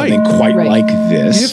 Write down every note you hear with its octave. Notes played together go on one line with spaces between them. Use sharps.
A3 D#5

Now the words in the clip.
something quite Right. like this.